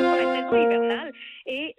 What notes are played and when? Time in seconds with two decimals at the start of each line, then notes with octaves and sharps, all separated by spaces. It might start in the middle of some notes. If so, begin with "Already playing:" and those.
Already playing: C4 F4 C5 F5
0.52 A#3 A#4